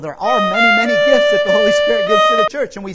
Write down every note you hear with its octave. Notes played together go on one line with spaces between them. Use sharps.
D#5
F5
D5
D5
D#5